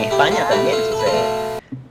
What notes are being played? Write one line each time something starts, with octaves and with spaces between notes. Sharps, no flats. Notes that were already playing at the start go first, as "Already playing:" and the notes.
Already playing: B2 A3
E4 G4
F4 A4
B2 A3 G4 B4
F4 A4
A4
B4
F4 A4
B2 A3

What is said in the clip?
España también sucede.